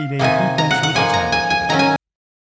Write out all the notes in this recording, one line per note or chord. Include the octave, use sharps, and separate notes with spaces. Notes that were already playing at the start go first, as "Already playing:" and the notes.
Already playing: F5
C3 D#3 A#3 D#4 G#5
A#5
F#5
F#5
F3 A#3 D#4 G#5
A#5
G#5
G#5
D#3 F#3 C#4 A#5
G#5